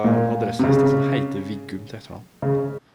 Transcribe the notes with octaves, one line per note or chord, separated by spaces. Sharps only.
A#2
C3
C#3
C#3